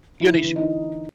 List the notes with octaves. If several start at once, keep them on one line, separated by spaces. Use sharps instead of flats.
E4
D3
E3
D#4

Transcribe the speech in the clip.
Dionisio.